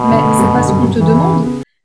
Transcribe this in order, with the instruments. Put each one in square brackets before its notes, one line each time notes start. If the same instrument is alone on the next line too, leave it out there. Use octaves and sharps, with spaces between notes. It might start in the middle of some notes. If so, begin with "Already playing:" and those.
Already playing: [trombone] B2
[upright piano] D3
A3
F#2
D3
F#2
F#2
[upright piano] C#3 [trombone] E3
[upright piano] C#3
C#3
B3